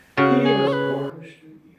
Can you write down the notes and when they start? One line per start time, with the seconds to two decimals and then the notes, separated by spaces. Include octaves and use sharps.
0.17 C#3 F#4
0.45 G#4
0.68 C#5
0.72 B4